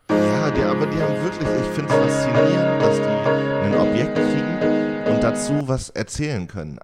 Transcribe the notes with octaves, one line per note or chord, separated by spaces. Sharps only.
G#2 F3 G#3
G#2 F3 G#3
G#2 F3 G#3
G#2 F3 G#3
C#3 G#3 D#4 A#4 C#5
C#3 G#3 D#4 A#4 C#5
C#3 G#3 D#4 A#4 C#5
C#3 G#3 D#4 A#4 C#5
D#3 G#3 B3
D#3 G#3 B3
D#3 G#3 B3
D#3 G#3 B3